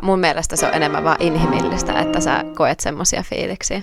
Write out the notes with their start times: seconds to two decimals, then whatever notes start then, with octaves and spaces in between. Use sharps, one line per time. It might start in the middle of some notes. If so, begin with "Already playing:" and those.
0.57 A3 G4 D#5
1.19 A3
1.37 E2 E3 C4 G4 A#5
1.87 D#4 F7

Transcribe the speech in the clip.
Mun mielestä se on enemmän vaan inhimillistä, että sä koet semmoisia fiiliksiä.